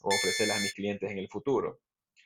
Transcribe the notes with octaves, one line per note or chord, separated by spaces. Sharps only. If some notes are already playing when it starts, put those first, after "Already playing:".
A6 C7 C#7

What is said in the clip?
o ofrecerles a mis clientes en el futuro.